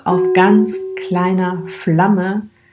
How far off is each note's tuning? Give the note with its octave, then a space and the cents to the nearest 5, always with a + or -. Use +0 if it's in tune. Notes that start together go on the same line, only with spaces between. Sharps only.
F#4 -5
F#4 +40